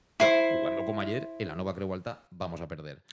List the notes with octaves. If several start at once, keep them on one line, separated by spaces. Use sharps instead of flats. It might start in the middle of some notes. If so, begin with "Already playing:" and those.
E4 C5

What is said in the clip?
O sea, jugando como ayer, en la Nova Creualta vamos a perder.